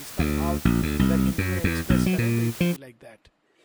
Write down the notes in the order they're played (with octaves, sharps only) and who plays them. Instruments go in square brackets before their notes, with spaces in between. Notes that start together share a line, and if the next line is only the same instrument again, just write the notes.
[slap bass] D2
A#1
D2
C2
F#2
E2
B1
F#3
A#2
F3